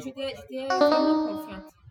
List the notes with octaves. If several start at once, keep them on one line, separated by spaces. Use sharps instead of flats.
F#4
D4
D#4